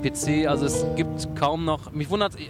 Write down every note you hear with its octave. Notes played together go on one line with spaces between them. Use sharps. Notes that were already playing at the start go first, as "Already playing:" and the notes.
Already playing: D4
D#3
A#3 A#4
B4
D#3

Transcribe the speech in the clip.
PC. Also es gibt kaum noch. Mich wundert,